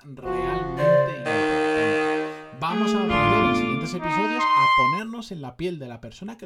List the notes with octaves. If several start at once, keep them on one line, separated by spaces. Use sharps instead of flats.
F#1 F3 F#4
C#3 C5 D5
D#3
A3 G#4
A1 G#3 D4 F4 C6
B3 D#4 D6
D#4
C6